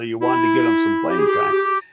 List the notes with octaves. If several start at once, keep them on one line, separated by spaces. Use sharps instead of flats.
E4
G4
G#4
G4
G4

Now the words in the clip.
you wanted to get them some playing time.